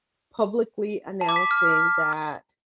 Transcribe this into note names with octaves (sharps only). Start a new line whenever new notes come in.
A5
D6
B6
A5
F6